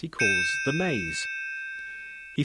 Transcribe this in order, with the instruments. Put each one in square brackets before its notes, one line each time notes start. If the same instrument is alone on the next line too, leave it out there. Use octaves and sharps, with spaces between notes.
[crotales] G6 C#7 D#7 E7